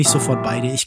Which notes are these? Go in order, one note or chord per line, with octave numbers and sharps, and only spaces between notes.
A#1 A#2 G3 E4 E5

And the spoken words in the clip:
ich sofort bei dir. Ich